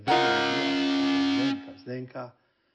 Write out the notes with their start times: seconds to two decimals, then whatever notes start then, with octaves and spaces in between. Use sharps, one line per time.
0.08 C#4 F4 A#4 D#5 F#5